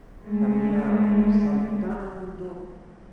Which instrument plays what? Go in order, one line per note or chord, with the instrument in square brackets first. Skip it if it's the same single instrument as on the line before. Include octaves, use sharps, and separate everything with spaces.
[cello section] G#3 A3